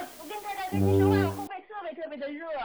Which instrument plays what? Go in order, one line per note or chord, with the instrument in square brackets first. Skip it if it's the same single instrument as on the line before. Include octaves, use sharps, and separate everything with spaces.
[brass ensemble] G2